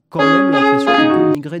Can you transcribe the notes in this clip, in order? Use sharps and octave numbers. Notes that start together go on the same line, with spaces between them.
C#4 G#4
G#4
F4 G#4
D#4
F#4